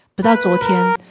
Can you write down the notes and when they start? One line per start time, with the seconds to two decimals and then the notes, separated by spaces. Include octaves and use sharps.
0.24 B4
0.62 A#4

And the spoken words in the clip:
不知道昨天